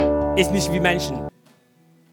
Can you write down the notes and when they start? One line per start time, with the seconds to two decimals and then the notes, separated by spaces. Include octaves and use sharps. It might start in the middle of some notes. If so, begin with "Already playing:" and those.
Already playing: D2 D3 D4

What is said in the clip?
ist nicht wie Menschen.